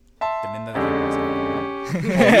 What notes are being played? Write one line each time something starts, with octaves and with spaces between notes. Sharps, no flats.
E5 A5 C6
F2 D3 G#3 C#4 G4